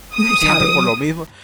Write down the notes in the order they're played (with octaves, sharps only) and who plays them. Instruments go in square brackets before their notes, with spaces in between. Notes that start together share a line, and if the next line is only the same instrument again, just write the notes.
[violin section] D#6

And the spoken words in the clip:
Siempre por lo mismo.